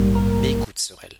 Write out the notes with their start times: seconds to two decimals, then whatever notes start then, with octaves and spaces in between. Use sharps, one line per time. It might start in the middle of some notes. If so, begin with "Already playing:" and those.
Already playing: A#1 G#2 G3 A#3
0.15 A#4